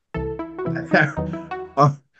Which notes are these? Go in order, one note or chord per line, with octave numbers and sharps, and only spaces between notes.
C2 C3 E3 A4
E4
F#4
E2 C3 E3 B3 E4
D#4
E2 D#3 F#3 B3 D#4
E4
F#4